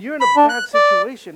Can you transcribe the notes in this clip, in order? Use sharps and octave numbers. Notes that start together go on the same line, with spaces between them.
B5
D4
F#6
D5